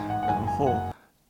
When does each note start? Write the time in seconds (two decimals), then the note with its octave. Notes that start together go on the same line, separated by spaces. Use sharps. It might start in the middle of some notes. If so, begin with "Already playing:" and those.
Already playing: A1 G#2 G#5
0.10 F#5
0.23 F#5
0.29 F#1 G#5
0.47 G#5
0.66 F#1 F#5